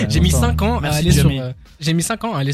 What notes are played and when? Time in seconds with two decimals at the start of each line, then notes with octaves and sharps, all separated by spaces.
0.16 D#2
1.07 D2 C#3 F3